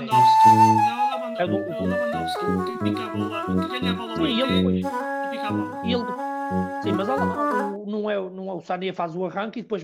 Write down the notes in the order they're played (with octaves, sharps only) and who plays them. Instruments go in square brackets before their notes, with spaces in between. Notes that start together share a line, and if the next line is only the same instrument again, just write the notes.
[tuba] B2 [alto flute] A5
[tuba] A2
[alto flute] G#5
E5
[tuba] G#2 [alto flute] D5
[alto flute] E5
[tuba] F#2
[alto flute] C#5
D5
[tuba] E2 [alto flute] F#5
[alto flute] G#4
[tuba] F#2
[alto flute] F#4
[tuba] G#2 [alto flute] E4
[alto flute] F#4
E4
[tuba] G#2 [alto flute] F#4
[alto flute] E4
[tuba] F#2 [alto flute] F#4
[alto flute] E4
F#4
[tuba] F#2 [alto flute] E4
[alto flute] F#4
E4
[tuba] E2 [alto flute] F#4
[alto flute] E4
[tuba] F#2
[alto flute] C#4
B3
C#4
[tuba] G#2 [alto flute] B3
[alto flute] C#4
[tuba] F#2
[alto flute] B3
C#4
[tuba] F#2
[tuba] G#2 [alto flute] E4
[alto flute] F#4
G#4
[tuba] F#2 [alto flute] B4
[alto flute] D4
B3
C#4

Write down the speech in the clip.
Lewandowski. Não, Lewandowski, É do- do- o Lewandowski que pica a bola, que ganha a bola ao e meio depois, e pica a bola. e ele, sim, mas há o, não, é, não é o Sané faz o arranque e depois